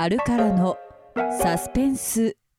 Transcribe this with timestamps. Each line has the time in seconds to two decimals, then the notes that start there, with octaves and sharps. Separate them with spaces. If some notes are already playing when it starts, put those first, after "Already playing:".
0.18 D5 A5 C#6 B6
0.38 G#4 C5 C#5 D#5 F5
1.16 B3 A#4 E5 F#5 G#5
1.39 G4 C#5 F#5 G#5